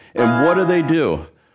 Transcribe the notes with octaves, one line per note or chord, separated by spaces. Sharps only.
E3 D#5 F5 G#5